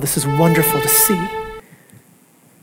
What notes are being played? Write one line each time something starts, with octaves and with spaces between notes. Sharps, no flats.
A4